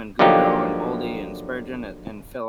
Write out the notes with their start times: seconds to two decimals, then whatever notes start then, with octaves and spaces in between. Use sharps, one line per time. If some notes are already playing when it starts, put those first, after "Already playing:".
0.19 D3 F3 F#3 A#3 D#4 G4